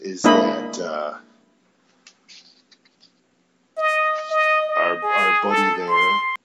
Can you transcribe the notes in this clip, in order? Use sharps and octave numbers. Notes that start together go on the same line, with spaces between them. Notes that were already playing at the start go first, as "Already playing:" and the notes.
G#3 A#3 D4 E4 D#5 B5
D#5
D#5
D#5
G#4
A4
C6